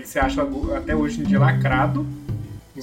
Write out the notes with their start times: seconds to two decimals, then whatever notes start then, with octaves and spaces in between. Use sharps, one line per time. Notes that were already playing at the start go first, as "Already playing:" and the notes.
0.22 C#4
0.63 E4
0.90 A#3
1.25 G3
1.36 C3
1.72 D4
2.29 G#2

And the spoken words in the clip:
que você acha até hoje em dia lacrado. Não